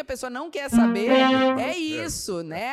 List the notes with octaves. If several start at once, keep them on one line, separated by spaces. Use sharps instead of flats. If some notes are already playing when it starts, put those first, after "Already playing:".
A#3
C4